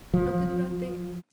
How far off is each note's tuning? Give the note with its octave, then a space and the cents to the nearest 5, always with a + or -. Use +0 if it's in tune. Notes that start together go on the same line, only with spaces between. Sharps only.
F3 +20